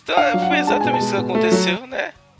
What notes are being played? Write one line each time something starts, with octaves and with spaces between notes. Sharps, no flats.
D4 F5
F#3
F#5
D4
G#3 A5
B2 G#5
A5
G#3
B2
A3
F#3